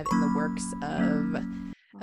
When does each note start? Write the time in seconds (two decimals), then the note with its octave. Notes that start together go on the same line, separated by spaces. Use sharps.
0.06 C#6
0.11 F#3 A#3 C#4 B5
0.98 F#3 A#3 C#4